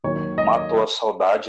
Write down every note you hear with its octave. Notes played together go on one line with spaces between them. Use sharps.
D#2 D#3 F#3 C#5
D#5